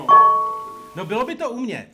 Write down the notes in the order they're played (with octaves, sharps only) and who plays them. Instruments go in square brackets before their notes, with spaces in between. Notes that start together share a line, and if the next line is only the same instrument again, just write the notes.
[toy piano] A4 D#5 A5 C#6